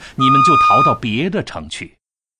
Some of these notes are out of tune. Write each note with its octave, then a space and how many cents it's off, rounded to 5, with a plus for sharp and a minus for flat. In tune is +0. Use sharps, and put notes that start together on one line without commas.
D#6 -25